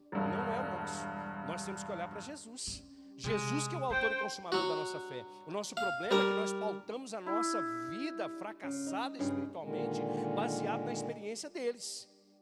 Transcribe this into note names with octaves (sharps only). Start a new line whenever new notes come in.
E1 G2
C#4
C3 G#3
C#4 C5 G5
F#3 F#4
F5
G3 A#4
E4
C#3
D#4
G2 C#3 G#4
A#2 D3 D#3 G#3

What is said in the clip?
não é o nosso. Nós temos que olhar para Jesus. Jesus que é o autor e consumador da nossa fé. O nosso problema é que nós pautamos a nossa vida fracassada espiritualmente baseado na experiência deles.